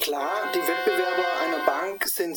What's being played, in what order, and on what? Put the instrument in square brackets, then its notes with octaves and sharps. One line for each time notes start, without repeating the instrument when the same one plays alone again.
[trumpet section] F#4 C5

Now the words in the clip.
klar. Die Wettbewerber einer Bank sind